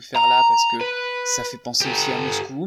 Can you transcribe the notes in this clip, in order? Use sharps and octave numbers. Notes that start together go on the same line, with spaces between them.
A#5
B4
G4 A4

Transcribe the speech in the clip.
faire là parce que ça fait penser aussi à Moscou.